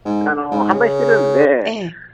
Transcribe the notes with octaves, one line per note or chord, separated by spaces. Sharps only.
G#2
G#2
C#3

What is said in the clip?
あのー、販売してるんで、ええ、